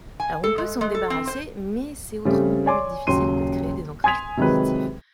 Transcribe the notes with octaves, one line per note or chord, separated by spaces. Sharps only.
G#5
A4
G#3
G#3
A4
C4
C5
C#3 G3 A3 C4
C#5 D5 G#5 C6 D6
D#1 C#3 F#3 G5 C6 D#7
G#5 C6 D#6 G#6 B6 F7
C3 D#3 F#3 G#3 B4